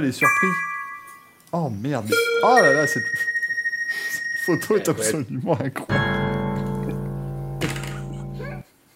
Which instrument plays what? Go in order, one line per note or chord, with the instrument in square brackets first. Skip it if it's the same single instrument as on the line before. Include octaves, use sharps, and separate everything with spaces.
[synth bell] C#6 D6 G#6 B6 D7
[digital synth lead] A#4
A#6
[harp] G1 C#3 A3 C#5 C6 G#6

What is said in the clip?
les surpris. Oh merde. mais- Oh là là, cette, cette photo est ouais. absolument incroyable.